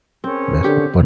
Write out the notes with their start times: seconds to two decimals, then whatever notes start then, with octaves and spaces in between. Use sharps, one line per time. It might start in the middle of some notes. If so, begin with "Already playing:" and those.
0.24 C4 C#4 G#4 A#4
0.64 D3 G4